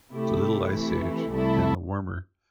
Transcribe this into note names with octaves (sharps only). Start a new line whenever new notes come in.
C3 A3 E4 G4
C3 E3 A3 E4
C2 C3 A3 E4 A4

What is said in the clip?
the Little Ice Age, and the warmer